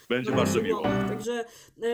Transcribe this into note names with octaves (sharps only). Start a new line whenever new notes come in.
G2 E3 A3 C4
C2 B2 G3 D4 F#5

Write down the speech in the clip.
Będzie bardzo miło. Także